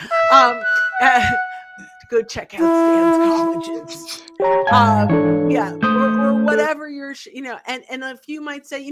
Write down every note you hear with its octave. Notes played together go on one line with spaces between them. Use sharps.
E5
F#6
F#5
E4
G4 C#5 A#5
G#2 F5 G#5 A5
E3 D4 A4 C#5
A3 C5 D#6 G6
A4 F#6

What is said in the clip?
um, go check out Stan's colleges. Um, yeah or or whatever you're you know and and a few might say you